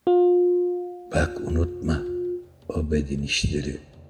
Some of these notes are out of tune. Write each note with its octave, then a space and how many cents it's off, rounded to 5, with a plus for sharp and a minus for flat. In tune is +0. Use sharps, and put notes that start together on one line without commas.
F4 +30